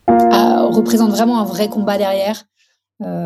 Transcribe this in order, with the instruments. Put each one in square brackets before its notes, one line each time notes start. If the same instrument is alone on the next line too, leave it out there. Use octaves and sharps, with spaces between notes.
[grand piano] A#3 F4 F5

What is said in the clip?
représente vraiment un vrai combat derrière.